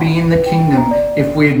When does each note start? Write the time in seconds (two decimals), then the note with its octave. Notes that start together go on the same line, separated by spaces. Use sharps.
0.32 B4
0.46 G5
0.77 A#5
0.91 D5